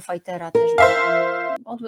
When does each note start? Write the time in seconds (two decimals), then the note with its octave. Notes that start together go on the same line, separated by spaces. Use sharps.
0.55 A#4
0.78 C5 E5 F5